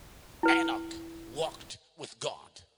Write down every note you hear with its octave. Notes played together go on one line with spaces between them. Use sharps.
E4 B4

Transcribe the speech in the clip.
Enoch walked with God.